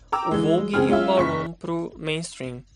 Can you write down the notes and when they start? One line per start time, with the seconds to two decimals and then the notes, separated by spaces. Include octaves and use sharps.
0.12 G5 A#5 D6 E6
0.31 E3 G#3
0.58 G#3
0.74 C#2 C4 G#4 F6
0.88 G#3 C#4 F4 E5
1.17 F#1 C#6 B6